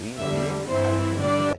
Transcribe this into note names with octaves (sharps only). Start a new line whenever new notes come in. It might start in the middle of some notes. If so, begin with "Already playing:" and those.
E2 D3 G3 E5
G2 E3 C4 E4 C5
D3 G3 D4 D5